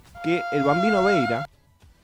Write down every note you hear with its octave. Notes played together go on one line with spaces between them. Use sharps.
F5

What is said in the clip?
que el Bambino Veira,